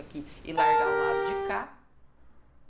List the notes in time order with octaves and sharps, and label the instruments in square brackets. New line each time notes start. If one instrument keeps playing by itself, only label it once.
[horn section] A#4 [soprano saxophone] A5
[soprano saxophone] G4